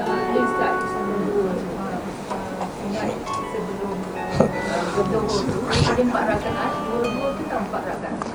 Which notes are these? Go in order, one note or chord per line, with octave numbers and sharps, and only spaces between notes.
F#4 A4
A5 C6 C#6
B5
F#3 F#5 G#5 A5 A#6
F#3 G#3 D#4 B4 G#5 B6
C#2 C4 F#4 G#4
D4
D#5